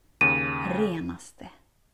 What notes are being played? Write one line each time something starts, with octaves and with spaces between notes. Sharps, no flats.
D#2 C#3 D#7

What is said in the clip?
renaste,